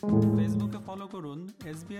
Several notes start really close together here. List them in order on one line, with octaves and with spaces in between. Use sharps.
G#3 E2 A2